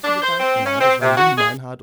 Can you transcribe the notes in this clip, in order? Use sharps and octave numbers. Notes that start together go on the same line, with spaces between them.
D4
C5
C4
C#4
C4
C3
F#4
G#4